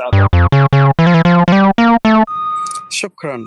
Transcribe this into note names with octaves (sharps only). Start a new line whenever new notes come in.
G2
F2
C#3
C#3
E3
F3
E3
F3
F3
G3
A#3
A3